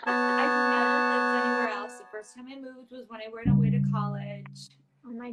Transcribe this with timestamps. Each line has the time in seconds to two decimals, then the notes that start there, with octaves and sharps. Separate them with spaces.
0.07 B3 C#5 A5
3.45 C#3 G3 C#4